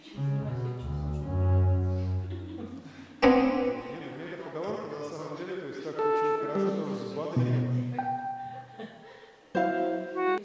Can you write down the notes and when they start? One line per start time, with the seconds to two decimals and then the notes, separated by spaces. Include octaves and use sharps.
0.16 C#3
0.46 B2
0.83 D2
1.23 F#2 C#4
1.77 F#2
3.23 B3 C4 D4 D#5 F#5 G#5
5.99 A4
6.55 G3
7.36 B2
7.99 G5
9.55 F#3 E4 C5 F5
10.14 F#4